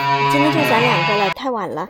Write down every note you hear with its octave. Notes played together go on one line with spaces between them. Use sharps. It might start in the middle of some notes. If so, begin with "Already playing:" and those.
Already playing: C#3
B2
A#2
D3
E3